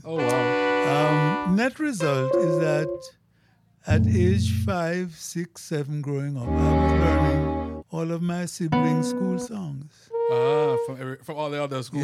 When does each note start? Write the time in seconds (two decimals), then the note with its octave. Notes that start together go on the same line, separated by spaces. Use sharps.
0.18 D4 F#4 B4
2.00 C5
2.31 F4 C#5
3.90 F#2 A#2 A3
6.45 D#2 C#4
8.72 B3
10.13 A#4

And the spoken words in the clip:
oh wow. Um, net result is that at age five, six, seven, growing up, I was learning all of my siblings' school songs. Ah, from every, from all the other schools.